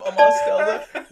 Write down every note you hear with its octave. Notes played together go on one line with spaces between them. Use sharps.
D5 A5